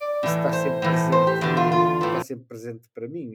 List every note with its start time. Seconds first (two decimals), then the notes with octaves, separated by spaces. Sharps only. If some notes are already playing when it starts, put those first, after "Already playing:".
Already playing: D5
0.23 A2 E3
0.53 C5
0.82 A2 E3
1.12 C5
1.27 G4
1.41 E2 D3 G4
1.57 F4
1.72 F4
2.01 A2 E3